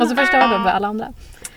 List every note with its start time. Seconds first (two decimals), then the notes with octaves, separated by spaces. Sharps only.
0.17 C#4 F#4
0.41 A#3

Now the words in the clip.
Och så förstör de för alla andra.